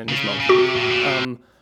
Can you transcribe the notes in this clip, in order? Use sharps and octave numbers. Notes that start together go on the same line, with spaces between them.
C#3
C#3
C3 F#4
A#2
A2
A#2
A2